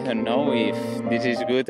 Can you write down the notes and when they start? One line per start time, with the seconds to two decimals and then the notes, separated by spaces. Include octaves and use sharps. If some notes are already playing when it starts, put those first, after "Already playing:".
Already playing: A#2 A3 C4 G4 A#4
0.17 A4 C5
0.47 A#4 D5
1.06 D5 F5
1.36 D#5 G5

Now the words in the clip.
don't know if this is good